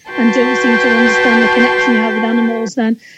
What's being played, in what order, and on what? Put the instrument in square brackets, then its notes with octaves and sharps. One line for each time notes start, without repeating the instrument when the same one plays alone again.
[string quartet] F#4 B4 G5 A5 C6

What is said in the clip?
and don't seem to understand the connection you have with animals, then